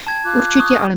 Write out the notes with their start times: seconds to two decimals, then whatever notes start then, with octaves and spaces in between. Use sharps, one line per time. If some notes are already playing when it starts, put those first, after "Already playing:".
0.07 G5 A5 G#6
0.25 F4 D6 F#6
0.59 C#6 D#6